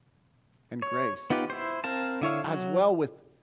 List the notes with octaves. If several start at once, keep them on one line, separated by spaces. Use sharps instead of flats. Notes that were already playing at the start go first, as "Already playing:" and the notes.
C#5
B3 D#4 F4 G4 B4
E4 C5
C4 A#4 F5 A5
D3 E4 C#5 F5
F#3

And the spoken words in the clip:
and grace as well with